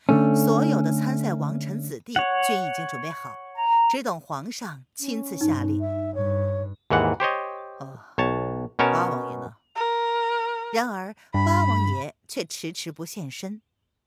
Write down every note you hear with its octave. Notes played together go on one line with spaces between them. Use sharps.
D3 A3 C#4
C#5 F#5
A#5
C#4
G2 D#4
E5
G2 C#5
D#2 G#2 E3 F#5
G4 C5 C#5 D#5
B1 C#5 A5
B2 C#4 A#4 C#5 A5
A#4
G2 B5